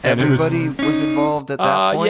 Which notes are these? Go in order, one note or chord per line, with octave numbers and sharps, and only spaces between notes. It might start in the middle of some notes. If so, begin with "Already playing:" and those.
C2 C3
C#4 D#4